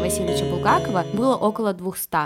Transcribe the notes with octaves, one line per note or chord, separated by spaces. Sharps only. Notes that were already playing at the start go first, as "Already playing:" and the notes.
Already playing: D#2 G#3
C#3
E3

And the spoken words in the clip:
Васильевича Булгакова, было около 200,